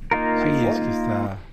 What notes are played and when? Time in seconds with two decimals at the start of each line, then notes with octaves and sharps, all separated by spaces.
0.11 A#3 D#4 F4 A#4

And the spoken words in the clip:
No hay sí, forma. es que está...